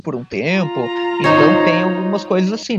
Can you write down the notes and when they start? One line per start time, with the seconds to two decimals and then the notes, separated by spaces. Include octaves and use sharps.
0.47 F4 A#5
1.24 D#4 C5 C#5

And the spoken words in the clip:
por um tempo. Então tem algumas coisas assim,